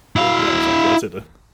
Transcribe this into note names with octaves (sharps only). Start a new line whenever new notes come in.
E4 F5